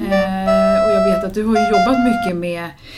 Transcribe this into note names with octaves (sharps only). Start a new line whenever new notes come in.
D5
E5
F5
F5
F5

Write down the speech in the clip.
Eh, och jag vet att du har jobbat mycket med